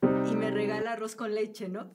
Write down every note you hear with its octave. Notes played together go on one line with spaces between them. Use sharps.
C3 G3 C4 D#4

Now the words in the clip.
y me regala arroz con leche, ¿no?